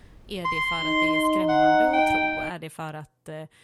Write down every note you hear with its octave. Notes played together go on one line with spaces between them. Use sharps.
C6
D#4
F#5
G5